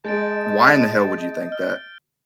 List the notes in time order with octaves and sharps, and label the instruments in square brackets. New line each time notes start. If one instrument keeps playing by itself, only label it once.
[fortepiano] G#3 [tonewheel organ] D#5 [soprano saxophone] A5 [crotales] G6 A6 D7
[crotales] F6